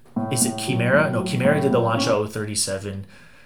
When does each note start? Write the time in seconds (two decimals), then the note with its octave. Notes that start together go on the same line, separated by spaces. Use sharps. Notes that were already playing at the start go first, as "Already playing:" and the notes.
0.16 A2
0.42 A2
0.68 F#3
0.93 A2
1.19 F#3
1.45 A2
1.71 A2
1.97 C#4